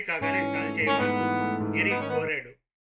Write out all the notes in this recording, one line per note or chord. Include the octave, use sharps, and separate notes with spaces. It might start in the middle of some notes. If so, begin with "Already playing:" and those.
G#2 C#4
E3
A3
G#2
C#4
G#2 B3
E3
A3
G#2
D#4
B3
D#3 C#4
B3